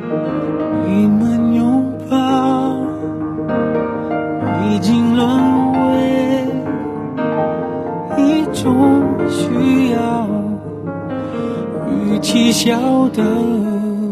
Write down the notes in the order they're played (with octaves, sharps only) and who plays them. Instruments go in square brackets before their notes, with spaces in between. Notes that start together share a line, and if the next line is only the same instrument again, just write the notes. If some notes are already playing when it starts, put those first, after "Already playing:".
Already playing: [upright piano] F3
D#3 D#4
D#2
D4
D#3
D#4
D#2
D#3
D#2
D#3
D#2
D#3
D#2
D#3
D#2
D#3 G4 A#4
D#2
D#3
D#2
D#3
D#2
D#3
D#2
D#3 A#4 D5
D#2
D#3 D5 F5
D#2
D#3 F5 A5
F2
D#3
F2
D#3 G5 A#5
F2 F5 A5
D#3 G5 A#5
F2 F5 A5
D2
D2
C3
D#3
D2
D2
C3
D#3
A5
F2 D#5 G5
F2
G5 A#5
D3
F5 A5
F3
F2 D#5 G5
F2 D5 F5
D3 A4 C5
F3 G4 A#4
F2 F4 A4
F2 D#4 G4
D3 D4 F4
F3 D4
F2 D4
F2
D3
F3
D#2 D#4
D#2
D3
F3
D#2
D#2
D3
F3
D#3 D#4
G2
D#3 D4
G2 D#4
D#3
G2
D#3
G2
F2 F4 A4
F2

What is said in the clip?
你们拥抱已经沦为一种需要，与其笑得